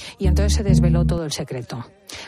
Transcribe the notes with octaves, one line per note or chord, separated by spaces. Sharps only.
D2
C2 D#3 A#3